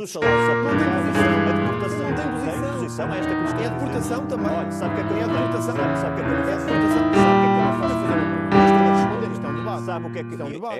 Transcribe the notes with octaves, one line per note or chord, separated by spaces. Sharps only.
A#2 A#3 A#4
G2 E3
G2 E3 G#3 G#4
A#2
E2 D#3
A#2
E2 D#3
D#4
E2 B2 E4
G2 D#3
G2 E3
G#2 E3 E4
E4
A#2 E4
E2 C#3 E3 E4
E2 C#3 E3
G#2 D#3 D#4
E4
A#2 G3 G4
A#2 E4
E4
G2 E3
G2 E3 G3 G4
A#2
A#2